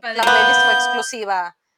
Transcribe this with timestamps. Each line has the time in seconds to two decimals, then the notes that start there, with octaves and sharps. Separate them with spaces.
0.23 A#3 B3 G6